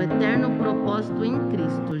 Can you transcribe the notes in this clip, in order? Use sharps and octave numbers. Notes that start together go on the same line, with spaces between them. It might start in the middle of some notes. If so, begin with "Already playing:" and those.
Already playing: D#3
A3 C4
D#3
A3 C4
A#2
F3 C4
A#2
F3 C4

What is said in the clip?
eterno propósito em Cristo,